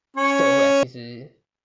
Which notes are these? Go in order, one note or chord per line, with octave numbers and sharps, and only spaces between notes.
C#4